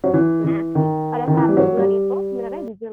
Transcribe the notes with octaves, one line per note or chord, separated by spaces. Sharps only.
F#3
E3
E3
D#3
D#3
E3
G3
F#3
G3